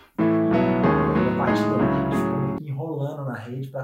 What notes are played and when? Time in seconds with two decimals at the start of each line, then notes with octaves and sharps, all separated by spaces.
0.19 A2 E3 A3 E4
0.51 B1 B2 F#3 B3 E4
0.83 D#2 D#3 G#3 C#4 G#4
1.15 A2 F#3 B3
1.47 A2 G#3 D#4 G#4
1.79 C#2 C#3 F#3 C#4 E4
2.12 A2 F#3 C#4 G#4